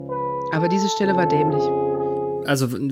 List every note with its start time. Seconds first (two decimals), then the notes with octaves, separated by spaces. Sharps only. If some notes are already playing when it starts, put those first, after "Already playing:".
Already playing: C#2 C#3 F3
0.08 B4
0.55 A4
1.02 F2 C#3 F3 A4
1.49 G#4
1.96 G#4